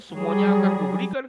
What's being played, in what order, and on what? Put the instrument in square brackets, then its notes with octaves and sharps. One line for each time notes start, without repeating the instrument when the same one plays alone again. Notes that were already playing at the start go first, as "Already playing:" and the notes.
[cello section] F#3 G3 G#4